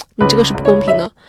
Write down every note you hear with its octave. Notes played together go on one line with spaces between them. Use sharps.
C#2 B4
C#2
C#5
E5